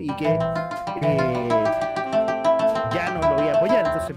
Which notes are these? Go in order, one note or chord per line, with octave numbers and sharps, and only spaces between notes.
G3
E3
C4
F4
F4
G3
E3
F4
G3
E4
G4
G4
G4
A3
G4
E4
A3
C4
C4
G4
E4
C4
A3
E4
C4